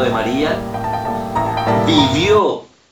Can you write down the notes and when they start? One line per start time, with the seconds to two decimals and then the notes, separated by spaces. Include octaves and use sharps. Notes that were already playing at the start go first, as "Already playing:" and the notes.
Already playing: A1 A2 G3 A#3 G5
0.12 A1 A5
0.43 A2 G3 A#3
0.74 A1 G5
0.84 A5
0.93 G5
1.05 A2 G3 A#3 A5
1.35 A1 A#5
1.46 A5
1.57 G5
1.66 A2 G3 A#3 A5
1.97 F#1 A#5